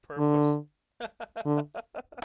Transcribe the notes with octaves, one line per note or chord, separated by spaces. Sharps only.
D3
D3